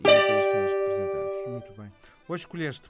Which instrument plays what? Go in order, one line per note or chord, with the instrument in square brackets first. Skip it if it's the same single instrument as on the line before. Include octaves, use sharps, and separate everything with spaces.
[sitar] G4 D5